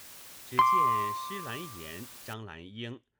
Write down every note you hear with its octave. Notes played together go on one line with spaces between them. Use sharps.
C6 D6